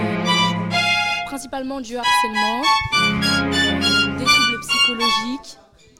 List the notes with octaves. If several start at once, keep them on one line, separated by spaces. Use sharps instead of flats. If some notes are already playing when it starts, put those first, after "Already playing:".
Already playing: A2 F3 G#3
B5 D6
F5 G#5
G#5 B5
G#5 B5
A5 C#6
F2 C#3 F3 G#3 D6 F#6
F6 G#6
F#6 A6
F6 G#6
D6 F#6
C#6 F6
A5 C#6